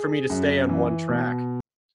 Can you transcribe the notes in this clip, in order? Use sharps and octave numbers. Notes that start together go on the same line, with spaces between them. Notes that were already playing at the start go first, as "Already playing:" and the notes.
Already playing: G#4
F#2
E3
B2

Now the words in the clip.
for me to stay on one track.